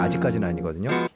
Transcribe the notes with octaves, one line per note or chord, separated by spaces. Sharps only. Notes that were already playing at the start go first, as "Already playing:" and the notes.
Already playing: F2 F3 A#3 C#4 F#4
F3 G#3 B3 F#4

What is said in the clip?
아직까지는 아니거든요.